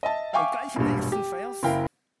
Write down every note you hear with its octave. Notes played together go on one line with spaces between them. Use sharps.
D#5 E5 A5
E5 F5 G5 G#5 C#6 D6
E1 A#1 G2
G4
F#1 E4 A#4 F5 G5